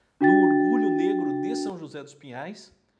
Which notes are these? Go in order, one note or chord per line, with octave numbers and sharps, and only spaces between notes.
D4 F#4 G5 A6